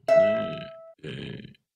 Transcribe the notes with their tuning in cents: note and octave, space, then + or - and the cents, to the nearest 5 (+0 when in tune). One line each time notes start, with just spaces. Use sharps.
E5 -10